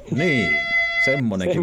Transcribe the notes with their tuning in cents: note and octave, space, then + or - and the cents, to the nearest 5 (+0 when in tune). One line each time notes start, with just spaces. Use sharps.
E5 +45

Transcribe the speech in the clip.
Niin, semmonenkin